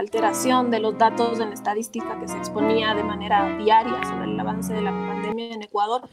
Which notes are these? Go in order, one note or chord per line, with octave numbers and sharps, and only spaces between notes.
B2 G#3 C4 D4 E4
D#4 F4
E2 B2 F#3 E4 F#4
D#4 F4
D4 E4
D#4 F4
D4 E4
E2 C#3 F#3 F#4 G#4
G#4 A#4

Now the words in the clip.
alteración de los datos en estadística que se exponía de manera diaria sobre el avance de la pandemia en Ecuador,